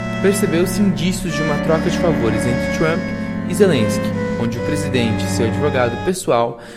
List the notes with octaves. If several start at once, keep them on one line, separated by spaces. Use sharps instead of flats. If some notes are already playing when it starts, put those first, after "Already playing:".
Already playing: A#2 F#3 A3 E5
D#2 D3 F#3 A3 C#4 D5
C#5
C#5
G#2 F3 A3 C4
C5
B4
G2 D3 F#3 B4
G#4
G#4